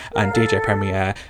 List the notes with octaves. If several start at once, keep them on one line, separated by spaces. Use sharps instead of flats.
A#4
F5
A4